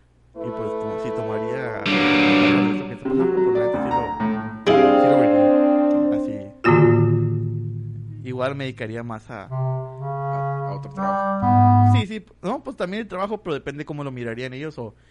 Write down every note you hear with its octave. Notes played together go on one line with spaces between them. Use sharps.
A3 E4 B4
G2 F#3 G3 A#3
C3
F#3
F#3
D5
D2
A#5
A2
G3 C4 D4 E4 G#4 F5
A2 D3 D#3 A#3 F4 F#4
C3
C#3
G3
G#2 B3